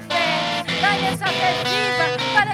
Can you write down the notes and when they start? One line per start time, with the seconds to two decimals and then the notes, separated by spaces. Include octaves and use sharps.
0.11 D4 F4
0.68 F2 E3
1.26 C3 B3
1.65 B3
2.19 C4 A#4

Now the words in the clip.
fé, dai-me essa fé viva para